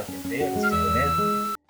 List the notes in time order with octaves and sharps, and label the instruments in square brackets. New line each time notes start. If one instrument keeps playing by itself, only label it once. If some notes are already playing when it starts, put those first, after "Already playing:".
[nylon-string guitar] C#4
C#4
F#4
G#3
[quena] F6
[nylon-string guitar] E2 [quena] E6
[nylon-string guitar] E2
E3
G#3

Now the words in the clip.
O tempero, você experimenta. Tudo.